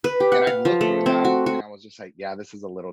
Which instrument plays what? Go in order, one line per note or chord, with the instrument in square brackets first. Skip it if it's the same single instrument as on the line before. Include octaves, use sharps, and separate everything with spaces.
[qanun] B4
G4
F#5
F5
F3
A3
C4
F#4
F#4